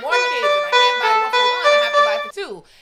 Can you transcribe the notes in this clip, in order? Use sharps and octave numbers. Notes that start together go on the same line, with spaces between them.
B4
D5
B4
A4
B4
D5
D5